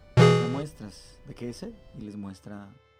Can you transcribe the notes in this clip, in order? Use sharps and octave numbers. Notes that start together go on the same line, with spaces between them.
B2 E3 G#4